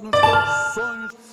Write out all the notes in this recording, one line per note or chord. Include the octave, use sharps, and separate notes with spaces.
D5
A5
F6